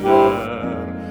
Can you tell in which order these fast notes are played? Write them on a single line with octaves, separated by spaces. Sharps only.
G4 E4 C5